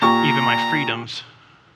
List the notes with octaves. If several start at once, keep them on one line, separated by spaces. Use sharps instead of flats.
A#2 G4 A#5 C#6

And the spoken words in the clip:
even my freedoms